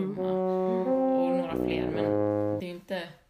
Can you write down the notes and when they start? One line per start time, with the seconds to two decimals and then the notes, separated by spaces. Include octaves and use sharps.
0.18 F#3
0.85 C4
1.50 B1
1.93 G#2